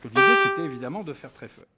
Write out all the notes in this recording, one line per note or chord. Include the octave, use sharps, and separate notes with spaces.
G4